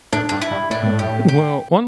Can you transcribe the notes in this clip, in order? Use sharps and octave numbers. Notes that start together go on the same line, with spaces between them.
A2 D4
G2 D4
E4
G2
A2 D4
G4
G4